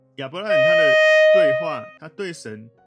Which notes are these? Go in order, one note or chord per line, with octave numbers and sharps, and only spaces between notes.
D#5